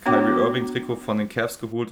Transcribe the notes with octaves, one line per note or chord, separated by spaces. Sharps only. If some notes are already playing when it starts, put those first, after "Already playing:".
B3 D4 F#4 C#5 G5 D6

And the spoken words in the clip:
Kyrie Irving Trikot von den Cavs geholt